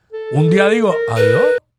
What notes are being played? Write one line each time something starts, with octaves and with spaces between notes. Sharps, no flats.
A4
A#4
A#4 B4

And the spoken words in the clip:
un día digo, adiós,